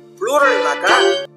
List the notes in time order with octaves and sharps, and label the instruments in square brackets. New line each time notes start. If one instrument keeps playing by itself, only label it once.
[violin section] D4 B4 D5
[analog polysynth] F4 G4 F#6 [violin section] C#5 G6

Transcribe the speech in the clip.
ப்ளூரல்னாக்கா